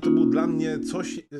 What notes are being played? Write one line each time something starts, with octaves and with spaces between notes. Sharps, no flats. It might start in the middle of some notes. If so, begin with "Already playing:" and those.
A#3 C#4 D#4 F4